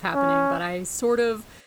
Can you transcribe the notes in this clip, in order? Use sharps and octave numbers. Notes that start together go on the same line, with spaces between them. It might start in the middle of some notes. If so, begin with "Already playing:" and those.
C#4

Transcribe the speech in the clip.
happening, but I sort of